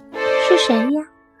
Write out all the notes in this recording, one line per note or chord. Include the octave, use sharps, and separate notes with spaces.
A4 C5 D5 D#5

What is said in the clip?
是谁呀？